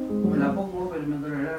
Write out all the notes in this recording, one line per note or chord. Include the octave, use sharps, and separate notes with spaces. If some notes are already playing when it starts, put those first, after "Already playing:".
Already playing: C4 D#4
G#3
F#3
C4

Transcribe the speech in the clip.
me la pongo,